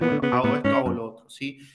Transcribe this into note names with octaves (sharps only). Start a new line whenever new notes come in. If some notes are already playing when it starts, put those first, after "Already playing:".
E3 B3
D3
C#3 B3
B2
A2 B3
G#2 C#4
F#2